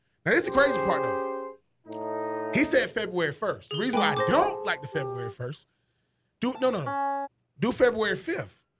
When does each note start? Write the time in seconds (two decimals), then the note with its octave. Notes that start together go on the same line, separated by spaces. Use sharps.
0.42 C#4 G4 G#4 C5
1.87 A2 D#4
3.71 G#4 G7
3.93 G#3 G#4 B4 G5 G#5 D6
4.17 A4 C5 D6 G6 A#6
4.92 G4
6.54 A5
6.86 C#4